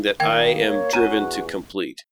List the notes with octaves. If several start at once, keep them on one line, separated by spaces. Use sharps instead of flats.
D#3 A#3 G5 G#6
C#5
C#4 F#4 A#5 D#7
E2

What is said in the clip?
that I am driven to complete?